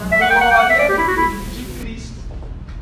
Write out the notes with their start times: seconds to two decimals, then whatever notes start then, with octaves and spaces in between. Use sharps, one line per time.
0.12 E5
0.21 F#5
0.30 G5
0.41 F#5
0.50 G5
0.59 F#5
0.70 E5
0.79 D5
0.89 G4
0.98 E4
1.08 F#4
1.17 E4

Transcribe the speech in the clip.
glória de Cristo.